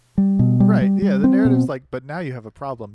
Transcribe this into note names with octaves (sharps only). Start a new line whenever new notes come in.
G3
B2
G3
G3
G3
C4
B2